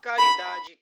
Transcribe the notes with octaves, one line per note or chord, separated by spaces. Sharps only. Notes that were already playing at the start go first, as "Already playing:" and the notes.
B5